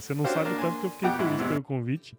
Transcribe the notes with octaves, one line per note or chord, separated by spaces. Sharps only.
C#4 D4 F#4 G4 C5 F5
A#3 D4
G#5 C6
F2 B2 G4 F#5 G5
G#2 E4
E2 G#2 C3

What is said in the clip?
Você não sabe o tanto que eu fiquei feliz pelo convite.